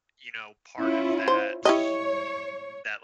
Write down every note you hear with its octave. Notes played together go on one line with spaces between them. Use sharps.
C#4 E4 F4
C5
E4 G4 C#5 D#5